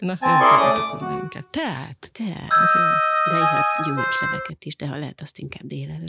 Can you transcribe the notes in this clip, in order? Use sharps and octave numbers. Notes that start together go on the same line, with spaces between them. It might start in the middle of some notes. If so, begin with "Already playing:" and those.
C4 G#5 A5
E4 G#4 A#4 D5 C6 C#6
A3 C#4 D5 D#6
D6
F#4
D#5 E6 G6 G#6
G#5
C5